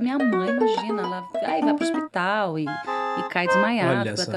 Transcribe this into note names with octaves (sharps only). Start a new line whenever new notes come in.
D#5
F#4
C#5
A4
A#5
G#4
B5
E5
G5
D4
E4
D#4
F5 G#5 C6
C4 G#4 A5
D#4 C5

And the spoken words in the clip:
Minha mãe, imagina, ela aí vai pro hospital e, e cai desmaiada, só.